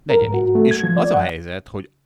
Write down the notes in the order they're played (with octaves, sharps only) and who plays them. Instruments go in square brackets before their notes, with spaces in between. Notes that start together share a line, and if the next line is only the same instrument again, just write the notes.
[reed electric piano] A#4
G#2
F#4
A3
G#6
F3
D5
F#5